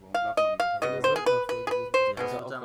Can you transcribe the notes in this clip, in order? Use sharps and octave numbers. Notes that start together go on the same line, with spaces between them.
F5
D#5
F5
B2 B3 D#5
C5
G#4
B4
B4
G#4
B4
C5
B2 G#3 B3